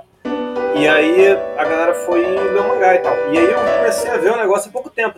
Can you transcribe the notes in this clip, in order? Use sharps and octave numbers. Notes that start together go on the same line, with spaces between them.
B3 D4
G4 B4
C#5
B4 D5
C#5 E5
B4 D5
D5
C#5
B4 D5
G4 B4
B4 D5
B4 D5
D5
C#5 E5
A#4
B4